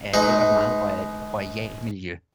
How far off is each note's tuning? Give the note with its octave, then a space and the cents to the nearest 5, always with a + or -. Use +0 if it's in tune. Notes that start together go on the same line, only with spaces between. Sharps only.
G#3 +35 D#4 +0 B4 +30